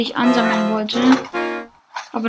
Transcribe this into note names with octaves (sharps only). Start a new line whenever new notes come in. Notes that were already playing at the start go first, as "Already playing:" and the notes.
F3 F#3 E4 F4 E5
F#2 A#2 D3 F#3 A#3 C4
A#3 C#4 D#4 F4